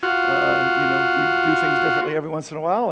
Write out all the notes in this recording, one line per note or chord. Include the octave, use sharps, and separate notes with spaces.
F4 F#4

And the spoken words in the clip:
uh, you know, we do things differently every once in a while.